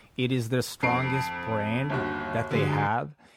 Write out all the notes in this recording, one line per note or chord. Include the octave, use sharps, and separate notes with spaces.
F2 C7 D7
G1 D#2 F#4
D3 F#3 G#3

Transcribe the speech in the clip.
It is the strongest brand that they have.